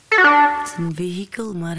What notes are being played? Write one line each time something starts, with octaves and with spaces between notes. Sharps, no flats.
A4
F#4
D4